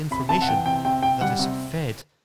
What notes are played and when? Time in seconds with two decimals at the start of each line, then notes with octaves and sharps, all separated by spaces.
0.11 C3 B5
0.29 C3 A5
0.42 F#5
0.48 E3 G5
0.66 C3 G5
0.85 C3 G5
1.03 C3 G5
1.21 G3 F#5
1.39 C3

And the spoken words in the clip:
information that is fed